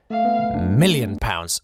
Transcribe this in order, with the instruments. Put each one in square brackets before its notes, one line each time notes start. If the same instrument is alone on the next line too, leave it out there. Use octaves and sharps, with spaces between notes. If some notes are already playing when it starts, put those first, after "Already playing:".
[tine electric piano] A3 [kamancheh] F5
[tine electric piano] B3
D4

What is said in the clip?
million pounds.